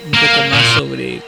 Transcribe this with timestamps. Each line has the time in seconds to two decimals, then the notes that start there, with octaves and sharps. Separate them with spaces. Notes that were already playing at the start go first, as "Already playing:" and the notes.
0.14 A#3
0.53 A#2